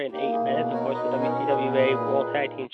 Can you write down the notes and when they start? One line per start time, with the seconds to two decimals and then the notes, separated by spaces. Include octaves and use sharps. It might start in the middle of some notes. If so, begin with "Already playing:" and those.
0.11 A#3 D#4 G4
0.31 E4 G#4
0.39 B2
0.52 G#4 B4
0.66 D#4
0.72 A#4 C#5
0.92 B2 B4 D#5
1.19 C#4 A#4 C#5
1.46 B2 G#4 B4
1.74 A#2 G#4 B4
2.00 D#4
2.28 A#2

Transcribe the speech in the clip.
in eight minutes. Of course, the WCWA World Tag Team